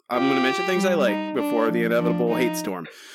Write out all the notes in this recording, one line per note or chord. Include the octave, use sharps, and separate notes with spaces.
F4 G4
G3
D#4
D4
F3
F3 D4
F3 D#4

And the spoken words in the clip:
I'm going to mention things I like before the inevitable hate storm.